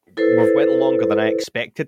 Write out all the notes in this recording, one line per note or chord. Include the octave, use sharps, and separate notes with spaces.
E4 A4 B4 C5